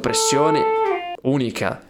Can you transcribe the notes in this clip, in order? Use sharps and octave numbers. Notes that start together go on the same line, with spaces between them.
A4
G4
F4